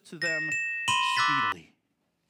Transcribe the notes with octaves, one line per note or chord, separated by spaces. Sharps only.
A#6 E7
E7
B5 C6 D#7 E7 F#7 G7
D6 E6 F#6 A6 B6